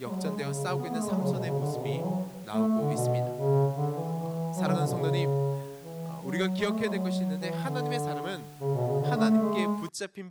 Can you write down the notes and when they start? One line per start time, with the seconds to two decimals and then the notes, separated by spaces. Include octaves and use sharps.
0.06 G#3
0.11 F#3
0.25 G#3
0.38 C#3
0.51 C#3
0.65 C#3
0.79 B3
0.92 A3
1.02 G#3
1.12 F#3
1.22 C#3
1.33 B2
1.46 C#3
1.59 D3
1.73 B2
1.83 C#3
1.93 E3
2.04 F#3
2.54 A3
2.67 A3
2.81 D3
2.95 B2
3.35 C#3
3.76 D3
3.96 E3
4.16 E3
4.57 F#3
4.67 D3
4.77 D3
4.86 B2
4.97 C#3
5.78 E3
6.19 F#3
6.59 G#3
6.69 A3
6.79 G#3
6.89 F#3
7.40 E3
7.60 D3
8.61 C#3
8.75 B2
8.88 C#3
9.01 D3
9.15 A3
9.28 A3
9.42 G#3